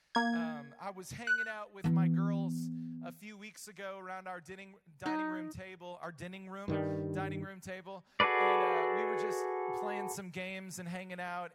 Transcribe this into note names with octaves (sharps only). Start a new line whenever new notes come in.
A#3 G#6
F#6
E3 B3
D#4
G2 D#3 G3
F#4 G#4 A4 B4 D5